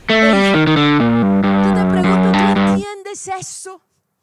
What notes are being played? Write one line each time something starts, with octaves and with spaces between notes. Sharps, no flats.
A3
G3
D#3
D#3
D3
A#2
G2
G2
F#2
F#2
G2
G2